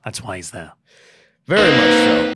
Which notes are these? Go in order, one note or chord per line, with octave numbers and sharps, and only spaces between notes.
A#3 C4 D#4 B4